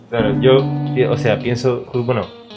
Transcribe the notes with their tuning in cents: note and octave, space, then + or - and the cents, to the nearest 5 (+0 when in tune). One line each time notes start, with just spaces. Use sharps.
D3 -45 B3 +0 D4 +20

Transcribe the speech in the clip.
Claro, yo, o sea, pienso, bueno,